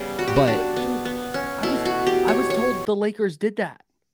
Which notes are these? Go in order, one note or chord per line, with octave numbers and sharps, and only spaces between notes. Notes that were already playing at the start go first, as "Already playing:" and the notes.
Already playing: C#3 G3 B3
F#4
G4
F#4
D4
B3
B3
C#4
B2 A3 E4
F#4
G4
C#5
C#5